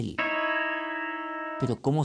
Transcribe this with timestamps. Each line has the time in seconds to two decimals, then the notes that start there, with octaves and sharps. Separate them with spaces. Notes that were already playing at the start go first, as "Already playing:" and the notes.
0.19 D#4 E4 C#5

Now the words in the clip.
Él. Pero ¿cómo